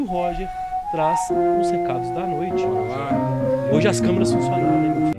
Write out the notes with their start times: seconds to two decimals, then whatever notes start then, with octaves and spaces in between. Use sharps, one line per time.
0.08 F#5
0.16 F5
0.23 F#5
0.84 G#5
0.99 A#5
1.14 F#5
1.29 F3 F5
1.89 F#5
2.50 F#3 F5
2.63 F#5
2.76 F5
3.10 C3 D#5
3.31 C#5
3.41 C3 C5
3.51 C#5
3.71 A#2 D#5
4.01 A#2
4.17 A#2
4.31 C3 F5
4.56 F3
4.61 D#3
4.92 D#3 F5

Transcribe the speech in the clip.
E o Roger traz os recados da noite. Bora lá. jovem. Hoje as é que câmeras tá? funcionaram, né, meu filho?